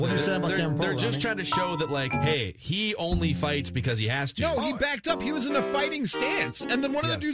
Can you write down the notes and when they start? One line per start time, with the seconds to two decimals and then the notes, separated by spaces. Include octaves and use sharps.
0.07 F#2 D3
1.52 A#5 B5 E6
2.11 F#1 G#5 D7
3.12 F2 F3
5.08 F#2
5.49 C3 G3 E4
6.14 D#3 G4 A#4
6.60 D1 C#4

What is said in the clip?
What are you They're- saying about they're, Cameron Poe, They're just Ronnie? trying to show that, like, hey, he only fights because he has to. No, he backed up. He was in a fighting stance. And then one of the Yes.